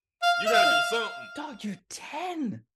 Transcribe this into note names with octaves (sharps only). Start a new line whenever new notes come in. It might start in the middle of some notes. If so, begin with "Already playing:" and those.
F5
E5
F5